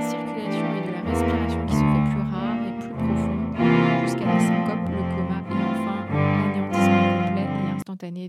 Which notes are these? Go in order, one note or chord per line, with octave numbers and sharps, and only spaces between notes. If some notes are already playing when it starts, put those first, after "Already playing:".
Already playing: E3 A#3 D4
E3 A3 D4 G4
E2 E3 A#3
D2 D3 A3
A#2 G3 A#3
E2 C3 E3 A3
C3 E3 A#3 F4
A#2 F3 A3 C4
F2 C3 F3 C4
G2 E3 A3 C4 F4
G2 D3 G3
G2 F3 C4 F4
D3 G3 C4